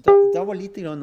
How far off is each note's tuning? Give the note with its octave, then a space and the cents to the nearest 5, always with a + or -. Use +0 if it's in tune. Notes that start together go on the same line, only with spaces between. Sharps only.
G4 +40